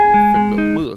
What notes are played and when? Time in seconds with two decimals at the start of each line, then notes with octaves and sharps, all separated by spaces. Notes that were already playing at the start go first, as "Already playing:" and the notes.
Already playing: G#4 G#5
0.14 G#3
0.36 G#3
0.58 D#4